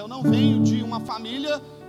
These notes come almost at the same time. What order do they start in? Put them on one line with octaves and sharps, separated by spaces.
D3 D4 A3 A2